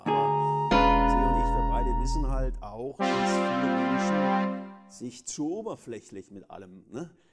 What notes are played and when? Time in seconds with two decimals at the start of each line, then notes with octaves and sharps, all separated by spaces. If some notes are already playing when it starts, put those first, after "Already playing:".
0.06 D2 D3 G#4 A#5
0.71 E1 G#3 C#4 D4 F4 B4
2.99 G3 C4 F4